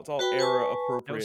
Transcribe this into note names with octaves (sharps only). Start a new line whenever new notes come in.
F#4 B4 G5 B5
B4 G#5 A5 C#6